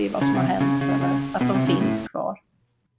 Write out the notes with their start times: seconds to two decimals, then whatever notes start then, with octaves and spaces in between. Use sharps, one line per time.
0.21 C#3
0.35 C3
0.61 C#3
0.81 C#3
1.01 C#3
1.41 B2
1.54 C3
1.67 C#3
1.80 A2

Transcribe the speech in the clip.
i vad som har hänt eller att de finns kvar.